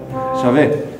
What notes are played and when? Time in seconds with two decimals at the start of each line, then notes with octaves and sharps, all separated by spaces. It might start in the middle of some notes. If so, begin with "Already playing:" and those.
Already playing: C2 C3
0.12 C4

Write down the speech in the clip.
שווה.